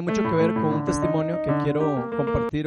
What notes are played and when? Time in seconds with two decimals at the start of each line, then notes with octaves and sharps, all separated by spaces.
0.08 A3
0.24 A2
0.40 A3
0.56 A2
0.71 D3
0.87 D3
1.02 D#4
1.18 D#4
1.33 D#4
1.49 D3
1.65 D3
1.80 G4
1.96 A#3
2.12 A#3
2.27 A#3